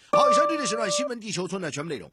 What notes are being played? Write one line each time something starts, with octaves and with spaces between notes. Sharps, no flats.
D5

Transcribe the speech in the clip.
好，以上就是《时段新闻地球村》的全部内容。